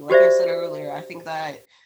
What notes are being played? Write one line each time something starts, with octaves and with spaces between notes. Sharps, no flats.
F#4 G4 C5 D5 E5